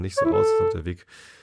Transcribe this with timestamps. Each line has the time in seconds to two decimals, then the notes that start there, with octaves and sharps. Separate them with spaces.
0.17 C#5
0.25 E4
0.33 A4